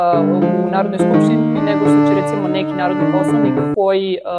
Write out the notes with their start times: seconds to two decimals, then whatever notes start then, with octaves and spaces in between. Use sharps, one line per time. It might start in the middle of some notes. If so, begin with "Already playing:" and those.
0.13 D3 G3
0.42 F3 G#3
0.71 G#3
0.99 F3 G#3
1.14 D#3
1.28 A#3
1.57 D4
1.85 D3
2.42 D#4
2.71 D4
2.99 D#3
3.28 D3
3.43 C3
3.57 D3